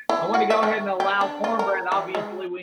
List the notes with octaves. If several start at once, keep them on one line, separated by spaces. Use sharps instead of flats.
E4
F#4
E5
D#3
G4
D4
F4
A#4
E3
G#3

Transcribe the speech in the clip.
I want to go ahead and allow Cornbread. Obviously, we